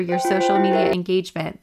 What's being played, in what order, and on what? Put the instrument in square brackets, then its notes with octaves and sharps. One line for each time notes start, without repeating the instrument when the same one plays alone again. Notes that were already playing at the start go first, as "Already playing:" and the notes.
[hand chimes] C5 G5
F4
C5 G5
E4
G4 A#4 E5